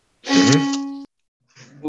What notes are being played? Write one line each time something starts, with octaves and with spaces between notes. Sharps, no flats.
C#4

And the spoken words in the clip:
Mm-hmm.